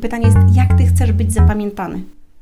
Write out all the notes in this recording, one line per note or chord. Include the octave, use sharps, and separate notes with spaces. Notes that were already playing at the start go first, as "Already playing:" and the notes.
G2
F#2
F2
E2